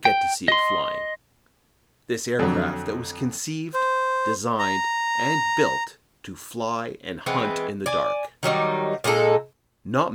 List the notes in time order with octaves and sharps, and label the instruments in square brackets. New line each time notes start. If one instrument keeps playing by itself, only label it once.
[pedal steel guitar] G5
D#5 C6
[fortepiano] F2 D3 F#3
[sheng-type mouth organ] C5
A#5
[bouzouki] E3 G#3 B3 C4
D5 G#5
D#3 F#3 G3 D#4
A#2 G#3 D#4 A4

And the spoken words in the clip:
get to see it flying. This aircraft that was conceived, designed, and built to fly and hunt in the dark. Not